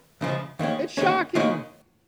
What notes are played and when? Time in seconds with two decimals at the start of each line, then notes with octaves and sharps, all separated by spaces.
0.21 C#2 C#3 F3 G#3
0.59 D#2 D#3 G#3 C#4
0.97 D#2 D#3 G#3 C#4
1.35 D#2 D#3 G#3 C#4